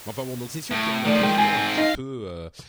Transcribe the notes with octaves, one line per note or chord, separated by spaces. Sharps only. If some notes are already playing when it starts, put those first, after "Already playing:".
A2
D#3 F3 A3 D5
G#3 G5
G#2 C4 G#5
D#4 F5 A#6